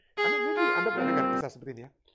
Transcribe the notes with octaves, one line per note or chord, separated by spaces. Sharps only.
G#4
F4
A#2 G3 C4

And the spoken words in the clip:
Anda maybe anda pernah dengar kisah seperti ini ya.